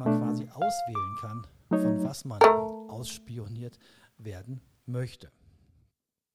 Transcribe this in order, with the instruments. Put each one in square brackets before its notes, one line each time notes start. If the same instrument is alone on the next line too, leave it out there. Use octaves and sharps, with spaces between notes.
[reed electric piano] B2 A3 D4
F5
D6
F#3 A3 D#4 C#5
[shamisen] A3 A#4